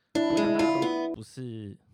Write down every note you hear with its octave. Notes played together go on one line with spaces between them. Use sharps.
D4 E4
E4
G#3
E4
E4 F4
B3